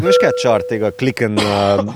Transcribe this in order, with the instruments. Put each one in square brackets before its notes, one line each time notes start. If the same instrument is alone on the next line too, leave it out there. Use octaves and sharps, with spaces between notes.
[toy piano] B4